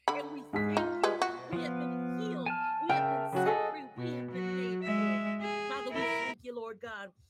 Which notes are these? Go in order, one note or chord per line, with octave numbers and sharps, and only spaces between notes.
D3 B5
G#2 G#4 B6
D#4 F4
G3 G#3 B4
F#4
F3 B3
G#5 A5 F6
C#3 A#4 E5 G5 A5
C#3 F#3 F#4
G#4 A4 D#5 F#5
B2
F#3 F#4
G#3 E5
G#4
E4 A#4